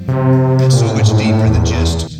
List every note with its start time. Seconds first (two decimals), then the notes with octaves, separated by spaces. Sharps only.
0.08 C3
0.73 A#2
0.85 A2
0.98 G#2
1.10 A2
1.16 G#2
1.22 A2
1.46 E2
1.71 E2